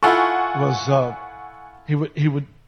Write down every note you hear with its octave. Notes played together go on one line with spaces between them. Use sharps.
E4 F4 A4 F#5 G#5 C#6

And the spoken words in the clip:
was uh, he would he would